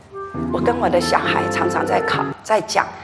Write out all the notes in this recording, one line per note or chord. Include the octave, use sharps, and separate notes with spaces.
G4
E2 C#3 E3
F4
E4
E4
D#4
A4
G2 E3 G3 C4 F4 A4
B4
A#4
A4
C#3 F#3 G#4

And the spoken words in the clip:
我跟我的小孩常常在考，在讲